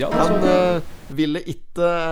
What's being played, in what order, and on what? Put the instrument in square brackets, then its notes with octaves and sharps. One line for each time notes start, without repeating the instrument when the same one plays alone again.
[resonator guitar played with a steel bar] G#2 E3 A3 C4 [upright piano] D#4
[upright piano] D4